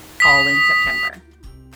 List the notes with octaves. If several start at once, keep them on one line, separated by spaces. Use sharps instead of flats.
D#6 B6